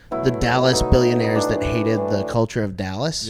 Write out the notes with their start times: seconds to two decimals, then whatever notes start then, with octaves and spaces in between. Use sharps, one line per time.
0.11 B2 F#3 A3 E4
0.73 B2 F#3 A3 D#4
1.24 D#4
1.34 A2 E3 A3 D4
1.96 A2 E3 A3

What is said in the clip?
the Dallas billionaires that hated the culture of Dallas.